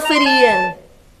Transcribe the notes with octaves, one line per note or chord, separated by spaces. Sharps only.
A#5
C6
A5